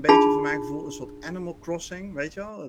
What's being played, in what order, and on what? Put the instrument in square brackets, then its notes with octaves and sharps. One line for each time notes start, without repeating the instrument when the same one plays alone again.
[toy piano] D4 D#4 F4 G#4 A5 B5